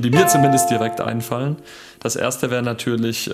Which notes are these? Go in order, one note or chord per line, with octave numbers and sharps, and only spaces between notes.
F4 A4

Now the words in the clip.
die mir zumindest direkt einfallen. Das erste wäre natürlich